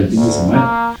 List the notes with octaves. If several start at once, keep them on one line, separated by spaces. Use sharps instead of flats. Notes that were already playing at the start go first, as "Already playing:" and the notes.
D2
A#3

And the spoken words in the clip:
el fin de semana.